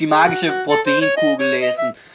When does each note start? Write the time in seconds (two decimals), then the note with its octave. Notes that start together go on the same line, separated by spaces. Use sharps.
0.10 G#4
0.24 F#4
0.47 F#4
0.70 A4
0.86 C5
1.01 C#5
1.17 D#5
1.40 C#5
1.62 D#5
1.77 E5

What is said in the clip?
die magische Proteinkugel lesen.